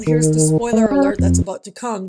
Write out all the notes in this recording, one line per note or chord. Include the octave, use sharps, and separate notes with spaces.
D#3
A3
C#4
F2